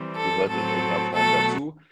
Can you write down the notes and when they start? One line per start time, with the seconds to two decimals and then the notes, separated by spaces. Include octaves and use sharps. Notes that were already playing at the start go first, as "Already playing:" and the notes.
Already playing: E3 G3 C4
0.15 A4
0.48 A2 F#3 C4 A4
1.12 B2 F#3 A3 A4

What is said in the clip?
gehört in irgendeiner Form dazu.